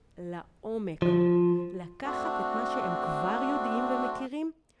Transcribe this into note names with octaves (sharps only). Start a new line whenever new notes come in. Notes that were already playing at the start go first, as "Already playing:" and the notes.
F3
A3 C4 D4 F#4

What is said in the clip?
לעומק. לקחת את מה שהם כבר יודעים ומכירים